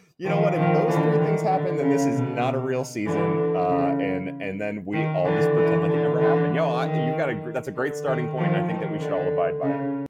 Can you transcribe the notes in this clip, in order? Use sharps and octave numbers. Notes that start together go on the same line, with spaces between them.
D#3 F3
D#3 F3
D3 E3
D#3
D3
C#3
B2
D3 E3
D3
C#3
D#3
D3 E3
D3 E3
D3
D3 E3
D#3
D3
D#3
D#3 F3
D#3
D3
C#3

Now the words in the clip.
you know what? If those three things happen, then this is not a real season, uh, and and then we all just pretend like it never happened. Yo, I, you've got a that's a great starting point, and I think that we should all abide by it.